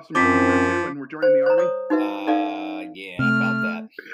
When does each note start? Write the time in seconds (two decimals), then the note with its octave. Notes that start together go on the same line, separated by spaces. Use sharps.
0.15 F#2 F3 C4 D6 B6
1.22 C5
1.46 C5 A#5
1.58 C#5 D#6
1.90 D#4 F#4 B4 E5
2.27 D#4 A4 D5 F5
3.19 C3 A3 F6